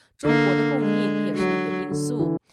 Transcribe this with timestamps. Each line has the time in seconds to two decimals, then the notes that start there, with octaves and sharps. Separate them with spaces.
0.25 D3 A#3
0.80 G#3
1.35 F#3
1.91 D3
2.19 E3